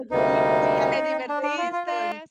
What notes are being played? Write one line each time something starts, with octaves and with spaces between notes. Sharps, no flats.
D2 C3 G3 A#3 D#4
D4
D4
F4
F4
F4